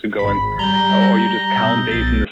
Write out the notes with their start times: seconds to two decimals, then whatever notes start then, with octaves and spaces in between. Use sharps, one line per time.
0.19 G#1 B5
0.59 G3 A#5 G6 F#7 G7
1.01 A#6 F#7
1.57 B2 D#6 E6 G6
1.91 B1 A6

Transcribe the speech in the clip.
to go. And or you just count days in the